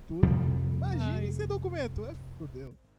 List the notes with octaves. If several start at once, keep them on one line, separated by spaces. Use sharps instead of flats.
F2 C3 F3 G3